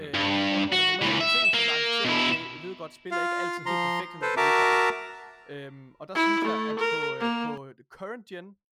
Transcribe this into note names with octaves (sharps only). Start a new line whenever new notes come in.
G2
F#4
C#2 E3
E5
A#3
B2 E4
F4 F5
F3 A#5 C6
A4 B4 C5
F#4 A#4 E5 A5 A#5 D6
E4
A3
A#4
A#3